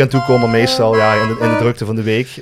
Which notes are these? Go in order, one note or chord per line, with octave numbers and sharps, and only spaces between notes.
F5 C6
C4
C#5 E5 B5 C6
D#4 B4 D5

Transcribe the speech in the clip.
aan toe kom, maar meestal ja, in de, in de drukte van de week.